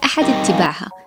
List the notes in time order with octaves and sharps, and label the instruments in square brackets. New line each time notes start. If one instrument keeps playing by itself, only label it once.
[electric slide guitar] G3 C4 D#4 G4 A#4 [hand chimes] D#5 G5
[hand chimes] F5 G#5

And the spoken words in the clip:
أحد اتباعها.